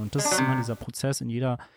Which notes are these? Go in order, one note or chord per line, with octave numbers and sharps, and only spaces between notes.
G#3
D4
F#3
C3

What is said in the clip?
Und das ist immer dieser Prozess in jeder